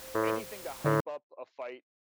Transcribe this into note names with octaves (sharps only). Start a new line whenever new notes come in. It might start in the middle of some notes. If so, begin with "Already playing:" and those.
Already playing: C5
A2
A2 D3